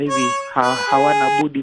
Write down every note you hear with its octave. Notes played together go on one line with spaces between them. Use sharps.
C#5
B4
G#4